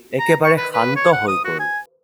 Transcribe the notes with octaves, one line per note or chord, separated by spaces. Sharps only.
A#5
C#6
B4
B4
C#5
F#5
D#6
F#4
G#5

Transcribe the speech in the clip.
একেবাৰে শান্ত হৈ গ'ল।